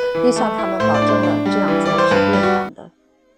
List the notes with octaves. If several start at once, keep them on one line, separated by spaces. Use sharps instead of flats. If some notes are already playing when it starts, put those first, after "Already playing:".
Already playing: B4
E3
A3
E4
A2 C5
D5
D4
C5
D4
G3
E3
E3 D5
C5
G2 B4
G3
F#4